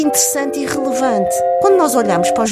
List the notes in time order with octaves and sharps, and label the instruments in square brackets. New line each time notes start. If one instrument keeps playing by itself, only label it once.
[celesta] G4 B4 D5 G5
D4 F4 A4 D5
D#4 G4 C5 F#5
E5
G4 C5 F5
E5
G4 C5 F5
D4 F#4 A#4 C#5
D4 G4 C5 F#5
F5
E5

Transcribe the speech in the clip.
interessante e relevante. Quando nós olhamos para os